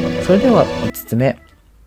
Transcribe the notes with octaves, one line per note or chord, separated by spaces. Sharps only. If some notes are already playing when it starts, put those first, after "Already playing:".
Already playing: F#2 E3 B3 B4 C#5 D5
A5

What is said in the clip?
それでは5つ目。